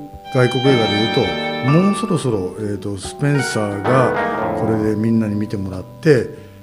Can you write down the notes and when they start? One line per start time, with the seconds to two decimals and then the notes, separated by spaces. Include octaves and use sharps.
0.28 G5
0.65 F#3 G3 A#3 D#4 A4
1.68 D6 E7 F7
3.35 A#4 F#5
3.85 G2 D#3 A3 B3
4.14 G#3 A#3 D#4
4.38 F2 A2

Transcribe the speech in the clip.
外国映画でいうともうそろそろ、えー、とスペンサーがこれでみんなに見てもらって、